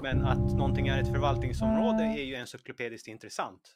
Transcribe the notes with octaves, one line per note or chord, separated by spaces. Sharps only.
D1 C2 G2 A#2
A3